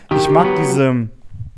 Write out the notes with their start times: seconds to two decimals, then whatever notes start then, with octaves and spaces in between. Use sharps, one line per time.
0.11 D#3 G4
0.40 F#3 B3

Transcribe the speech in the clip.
Ich mag diese,